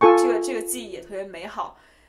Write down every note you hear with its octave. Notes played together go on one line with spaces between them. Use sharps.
F4 A4 G#5 C#6